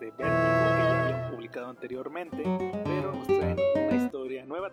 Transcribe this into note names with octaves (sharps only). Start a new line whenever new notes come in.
B1 F2 E3 C#5 E5
C4
F#3
F#4
G#3
D3
C#3
C4
G4
F2
C#5
D#4
B3